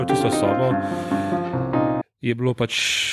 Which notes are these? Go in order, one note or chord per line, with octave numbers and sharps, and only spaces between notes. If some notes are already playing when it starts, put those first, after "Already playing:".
Already playing: F2
D3 G4
F4
C4 D#4
F4
C4
G2
F3
G2
F3
C2
A#2 D#4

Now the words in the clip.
v tisto sobo, je bilo pač